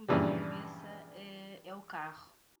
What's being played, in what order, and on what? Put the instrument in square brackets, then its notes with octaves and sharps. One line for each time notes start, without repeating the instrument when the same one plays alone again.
[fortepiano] G2 A#2 C#3 E3 F3 G3